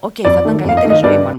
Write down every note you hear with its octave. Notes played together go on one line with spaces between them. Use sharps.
F2 D5
D#3 A3
F2 F5
D#5
D#3 A3
D#5
G2 D5